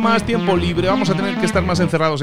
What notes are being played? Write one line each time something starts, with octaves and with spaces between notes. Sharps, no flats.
G#3
D#1
F3
E2
A#1
C4
D#3
B3
A3
E2
G2